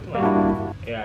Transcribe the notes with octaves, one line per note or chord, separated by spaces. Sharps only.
G3 A#3 D4 E4 F#4